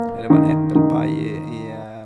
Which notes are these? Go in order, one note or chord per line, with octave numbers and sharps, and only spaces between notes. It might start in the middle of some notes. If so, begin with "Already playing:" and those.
Already playing: A#3
D#3
D#3